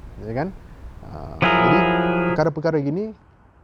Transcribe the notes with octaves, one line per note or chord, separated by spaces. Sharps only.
F3 F#3 E4 G#4 A#4